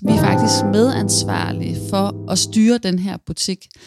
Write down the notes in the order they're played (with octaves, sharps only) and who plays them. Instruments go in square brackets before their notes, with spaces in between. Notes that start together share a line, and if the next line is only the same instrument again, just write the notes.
[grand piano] G#2 E3 G3 B3 [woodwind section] D4
[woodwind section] D#4
C4 D4
[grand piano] G#2 E3 G3 B3